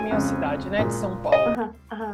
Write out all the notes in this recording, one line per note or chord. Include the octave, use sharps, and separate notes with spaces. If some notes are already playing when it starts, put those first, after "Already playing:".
Already playing: G#5
F2 C#3 G#3
A#2 G#3
D#5